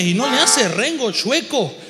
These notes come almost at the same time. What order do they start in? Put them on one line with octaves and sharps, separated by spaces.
A4 A#3 C4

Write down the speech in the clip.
Y no le hace rengo, chueco,